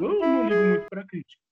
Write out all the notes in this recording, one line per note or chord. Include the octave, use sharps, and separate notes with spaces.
E4
G#4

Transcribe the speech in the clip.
Eu não ligo muito pra crítica.